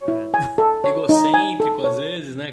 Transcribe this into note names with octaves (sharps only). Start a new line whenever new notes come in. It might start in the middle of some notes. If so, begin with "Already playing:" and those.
Already playing: C#5
E4
G#5
A4
C#5
D#4
G#5
A4
C#5